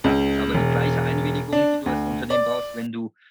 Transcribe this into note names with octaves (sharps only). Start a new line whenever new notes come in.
C#2
E1
D4
D2
D5